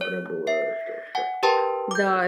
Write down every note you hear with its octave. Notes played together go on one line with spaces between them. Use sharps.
C#5
E5 C7
F#5 G#5
G4 A#4 B4 G5 A5 C6
D6 G6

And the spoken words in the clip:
прям было э, так. Да,